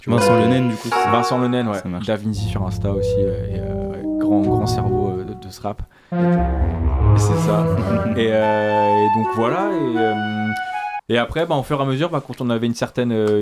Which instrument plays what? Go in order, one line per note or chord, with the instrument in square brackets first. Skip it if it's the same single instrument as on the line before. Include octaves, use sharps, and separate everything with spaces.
[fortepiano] F4 B4
[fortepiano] F#4 A#4 [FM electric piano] G#5 C#6 E6
[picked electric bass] G#1 F2
[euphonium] B4
G3
D#4
[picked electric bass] G#1 E2 A#2 [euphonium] F#4
[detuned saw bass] F3
C2
E2
C2
G#2
E3
F#2
G3
[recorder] A5
F#4
E4
F#5
G#5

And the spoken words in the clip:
Tu Vincent euh, du coup, c'est ça Vincent Lenaine, ouais. Ça Vinci sur Insta aussi, euh, et, euh, ouais, grand, grand cerveau euh, de, de ce rap. La virgule. C'est ça. et, euh, et donc voilà. Et, euh, et après, bah, au fur et à mesure, bah, quand on avait une certaine, euh,